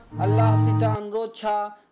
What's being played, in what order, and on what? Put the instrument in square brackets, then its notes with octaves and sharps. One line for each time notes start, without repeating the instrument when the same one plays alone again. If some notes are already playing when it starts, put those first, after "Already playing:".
[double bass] A2 D#3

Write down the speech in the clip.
अल्लाहसित अनुरोध छ